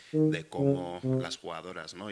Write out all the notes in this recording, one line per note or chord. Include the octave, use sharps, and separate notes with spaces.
D#3
C#3
C3